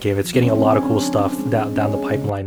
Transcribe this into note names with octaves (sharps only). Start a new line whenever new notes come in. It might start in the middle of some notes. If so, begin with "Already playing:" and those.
F3
C4
C#4
C#4
G#3 C4
D4
F3
G#3
G#3 C#4
C#3